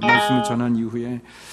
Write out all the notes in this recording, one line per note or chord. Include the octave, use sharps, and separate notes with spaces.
G#3
A#4
G#3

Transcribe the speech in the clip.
말씀을 전한 이후에